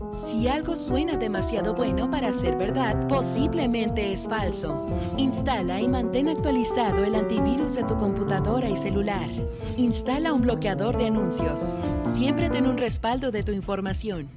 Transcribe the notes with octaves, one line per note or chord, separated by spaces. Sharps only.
G#3
D#4
B3
D4
F#4
F#4
E4
F3
C4
C4
B3
F#4
C3
C3
F3
A3
A#3
A#3
E4
G#3
G3
E4
F3
A2
C4
C4
F#3
F#3
A4
A4
G4
G4
F#3
C#4
B3
A2
G3
D3
C4
E4
F3
A#2
A#4
A3
A3
C4
B3
D#3
C#3
A3
B3
E4
F3
D4
A#2
D4
B3